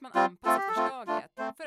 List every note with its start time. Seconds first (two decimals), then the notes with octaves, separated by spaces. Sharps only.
0.15 G3 C4 F4
0.45 A3 C4 F4 A4
0.57 G4
0.68 A4
0.76 A3 C4 F4
1.07 A3 D4 F4
1.38 A3 C4 C5